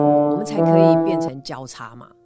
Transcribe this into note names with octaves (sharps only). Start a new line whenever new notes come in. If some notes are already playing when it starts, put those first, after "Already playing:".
Already playing: D3
E3